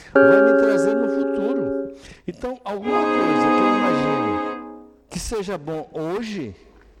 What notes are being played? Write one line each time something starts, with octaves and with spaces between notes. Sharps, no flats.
C#4 G4 G#4 C#5 F6 G6
B3 C#4 D#4 G#4 C5